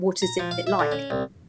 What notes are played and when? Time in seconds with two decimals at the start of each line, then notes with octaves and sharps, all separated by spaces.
0.22 A#5
0.39 F3
0.51 F5
0.67 E5
0.79 D3
0.92 C#4
1.10 C2